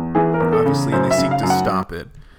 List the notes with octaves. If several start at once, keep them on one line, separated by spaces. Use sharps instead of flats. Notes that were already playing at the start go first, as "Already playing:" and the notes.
Already playing: E2
E3 G#4
A#4
E2
A4
C#3
F#2 C5
E5
C#3
F5
F#2
F#5